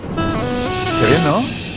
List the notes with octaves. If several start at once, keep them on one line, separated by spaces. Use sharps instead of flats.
E4
A3
B3
F#4
F#4
E4
F#4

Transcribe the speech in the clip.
Qué bien, ¿no?